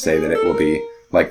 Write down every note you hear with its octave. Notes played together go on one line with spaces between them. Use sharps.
C4
G#4
D4
A4
A#4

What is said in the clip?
say that it will be like